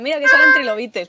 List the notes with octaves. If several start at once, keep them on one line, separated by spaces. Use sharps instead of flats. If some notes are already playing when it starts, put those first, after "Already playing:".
C5
C#5
C5